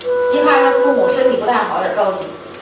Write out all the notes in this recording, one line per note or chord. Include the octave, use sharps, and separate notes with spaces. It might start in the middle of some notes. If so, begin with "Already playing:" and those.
B4